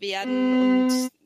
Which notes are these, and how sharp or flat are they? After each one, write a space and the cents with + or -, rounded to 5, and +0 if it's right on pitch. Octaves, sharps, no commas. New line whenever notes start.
C4 -45